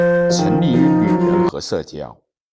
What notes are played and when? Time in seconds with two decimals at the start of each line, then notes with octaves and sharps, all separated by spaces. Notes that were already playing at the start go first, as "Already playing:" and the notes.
Already playing: F3 C5
0.30 F3
0.39 D#3
0.59 D#3
0.74 F3 D#4
1.04 F#3 D#4
1.19 F4
1.33 F#3